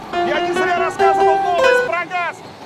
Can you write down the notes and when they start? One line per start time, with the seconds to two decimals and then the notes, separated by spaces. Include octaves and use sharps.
0.13 F4
0.34 F4
0.56 F#4
0.77 F#4
0.99 G4
1.20 G4
1.58 C5
1.64 B4